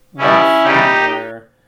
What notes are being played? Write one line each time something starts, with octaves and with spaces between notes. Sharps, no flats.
B2 G3 C#4 E4
C#3 E3 G3 D#4 G4